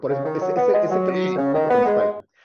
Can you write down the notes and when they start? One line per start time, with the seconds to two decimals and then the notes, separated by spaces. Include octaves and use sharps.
0.10 C#3
0.25 D#3
0.42 F#3
0.57 B3
0.74 G#3
0.90 F#3
1.38 C#3
1.54 D#3
1.70 B3
1.86 G#3
2.00 G#3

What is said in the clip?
Por eso, ese, ese, ese creo que es el punto principal.